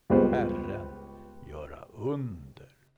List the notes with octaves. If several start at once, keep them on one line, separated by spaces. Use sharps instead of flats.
C#2 G3 G#3 B3 F4 C5